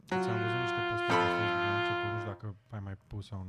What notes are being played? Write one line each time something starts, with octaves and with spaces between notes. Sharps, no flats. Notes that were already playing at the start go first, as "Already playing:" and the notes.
F#3 F4
F2 A4 B5